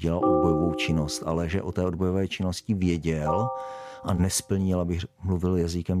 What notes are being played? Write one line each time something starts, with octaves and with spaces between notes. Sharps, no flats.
D#4 F#4 C5 G5 D6
C5 G5 A#5 D6